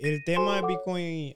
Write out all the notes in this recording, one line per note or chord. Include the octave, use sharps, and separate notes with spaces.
A#6 D#7
F#4 A4 C5 G#5 C6 E7
A4 F#5 D6
C#5